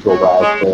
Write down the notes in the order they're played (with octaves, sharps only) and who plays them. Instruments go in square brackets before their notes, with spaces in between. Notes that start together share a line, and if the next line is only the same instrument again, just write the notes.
[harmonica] F#4 C#5
[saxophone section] G#3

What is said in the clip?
próbált